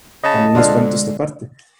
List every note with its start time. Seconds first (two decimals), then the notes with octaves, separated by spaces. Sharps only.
0.24 C#3 D#5 A5
0.55 F2 D3 G#3 F4 F5